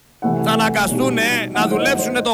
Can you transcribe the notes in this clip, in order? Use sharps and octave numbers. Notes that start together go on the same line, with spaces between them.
C3 E3 A3 E4 F#5
B2 G3 D#4
D#3 F#3 A3 E4 F#5
C5
D#5
C5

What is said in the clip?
θα αναγκαστούν να δουλέψουν το